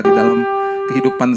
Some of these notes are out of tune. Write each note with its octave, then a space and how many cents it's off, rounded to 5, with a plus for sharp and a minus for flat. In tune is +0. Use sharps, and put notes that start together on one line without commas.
G4 +5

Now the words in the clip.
di dalam kehidupan